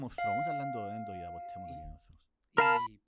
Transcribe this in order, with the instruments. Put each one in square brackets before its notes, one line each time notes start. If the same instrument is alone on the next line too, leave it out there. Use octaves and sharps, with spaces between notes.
[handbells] F5
[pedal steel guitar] A#4 F5 A5 [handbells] B5